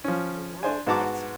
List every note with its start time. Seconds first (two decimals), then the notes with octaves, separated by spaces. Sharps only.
0.04 F3 C#4
0.63 D4 C5 G#5
0.87 G#2 B3 F#4 A5 A#5 D6